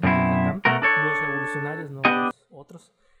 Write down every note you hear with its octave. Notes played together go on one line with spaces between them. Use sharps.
F#2 B2 C4 E4
B2 A3 F#4 A#4
D4 A4 C#5
B3 D4 G4 D#5